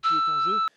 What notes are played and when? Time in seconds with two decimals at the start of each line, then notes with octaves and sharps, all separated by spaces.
0.04 E6